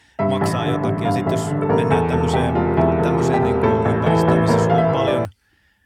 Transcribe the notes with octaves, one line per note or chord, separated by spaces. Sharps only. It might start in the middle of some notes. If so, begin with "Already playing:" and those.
G2 E5
A1
D3
A1
G2 F5
A1 E5
D3
A4
A1 A#4
E2 A4
E1 A4
C3 G4
E1 F4
E2 E4
E1
F4
C3
G4
E1
A2 A4
A1
E3 A4
A1
A2 A#4
A1 F5
E5
E3
D5